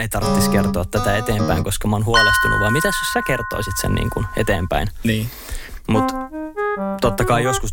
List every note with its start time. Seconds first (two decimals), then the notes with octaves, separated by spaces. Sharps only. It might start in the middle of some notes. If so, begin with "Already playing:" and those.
0.22 C#3 G3
0.96 B3
1.39 D#2
2.14 C6 F#6 A#6
5.93 C4
6.12 C4
6.31 D#4
6.57 G#4
6.77 G3
7.02 G3
7.19 F#4
7.31 D3
7.44 G4